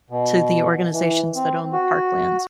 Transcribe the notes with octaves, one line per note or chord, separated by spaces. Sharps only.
B2
E3
C4
F#4